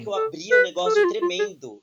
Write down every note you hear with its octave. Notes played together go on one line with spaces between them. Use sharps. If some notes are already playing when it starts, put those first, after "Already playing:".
A4
B4
A4
G#4
F4
F4
G#4